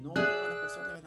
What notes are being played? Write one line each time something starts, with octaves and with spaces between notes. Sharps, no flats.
G#4 D5 E5 F#6